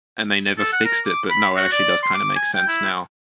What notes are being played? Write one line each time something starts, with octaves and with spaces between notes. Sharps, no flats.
A4
F#5
A#4
D6
B5
F#4
D5
C6
D6
G#5
G5
E4